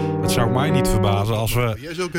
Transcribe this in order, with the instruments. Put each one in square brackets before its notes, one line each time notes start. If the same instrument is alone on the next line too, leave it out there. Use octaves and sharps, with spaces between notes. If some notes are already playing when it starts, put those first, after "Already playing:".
Already playing: [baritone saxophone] G2 [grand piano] D#3
[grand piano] F#3
F#3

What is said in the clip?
het zou mij niet verbazen als we.